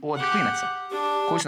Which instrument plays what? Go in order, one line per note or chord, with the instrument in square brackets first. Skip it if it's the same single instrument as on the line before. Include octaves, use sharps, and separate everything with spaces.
[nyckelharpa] G4 F#5
[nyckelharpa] D4 [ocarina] G4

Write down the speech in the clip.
od klinaca koji su